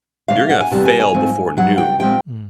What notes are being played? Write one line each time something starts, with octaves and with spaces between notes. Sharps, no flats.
C#3 F3 A#3 D4 F5
F5
F#5
G#5
F2 C3 E3 G3 B3 A5
G#5
G#5
G#2 F3 A3 C4
G2 D#3 F#3 F#5
G5
A#2 F3 G#3 C4 G5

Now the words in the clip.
you're going to fail before noon mm.